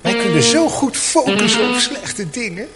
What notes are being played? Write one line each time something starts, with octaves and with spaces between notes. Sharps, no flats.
A#3
G3
G#3
A3
A#3
B3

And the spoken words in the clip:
Wij kunnen zo goed focussen op slechte dingen.